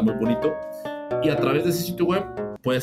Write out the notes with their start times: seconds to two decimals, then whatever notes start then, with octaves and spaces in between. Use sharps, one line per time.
0.07 C3
0.25 D#4
0.42 C#5
0.85 D4
1.11 B2
1.37 A#2
2.14 F#4
2.37 G#2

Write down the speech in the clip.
muy bonito. Y a través de ese sitio web puedes